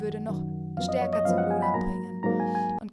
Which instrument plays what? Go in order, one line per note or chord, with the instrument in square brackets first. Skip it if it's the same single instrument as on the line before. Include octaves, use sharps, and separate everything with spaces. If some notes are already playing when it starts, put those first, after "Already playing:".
Already playing: [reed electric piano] F#2 D#3 F#3 F#5
F#2 D#3 F#3
F#2 F3 B3 F5
D#5
C#5
D#5
F#2 F3 B3 F5
F#5
G#5
B5
G#2 F#3 A#3 A#5
G#2 F#3 A#3 A#5
G#5
G#5